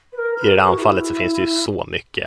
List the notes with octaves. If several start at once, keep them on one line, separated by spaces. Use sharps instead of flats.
B4
A#4
B4
A#4
G#4
F#4
E4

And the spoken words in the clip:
i det där anfallet så finns det ju så mycket.